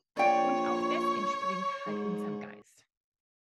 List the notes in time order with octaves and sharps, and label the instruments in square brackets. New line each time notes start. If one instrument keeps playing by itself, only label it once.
[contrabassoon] A#1 [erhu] C#5 [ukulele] D5 G5
[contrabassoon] G#2